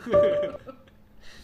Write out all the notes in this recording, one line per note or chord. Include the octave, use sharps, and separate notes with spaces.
D5